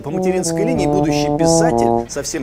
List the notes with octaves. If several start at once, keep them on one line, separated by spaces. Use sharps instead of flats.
F#3
E3
D3
D3
E3
A#2